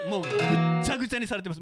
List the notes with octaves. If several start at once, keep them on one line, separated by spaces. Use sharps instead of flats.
F#3
G#3
E3 F#3 A#3